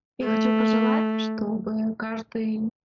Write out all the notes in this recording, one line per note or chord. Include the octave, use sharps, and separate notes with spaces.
A3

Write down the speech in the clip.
Я хочу пожелать, чтобы каждый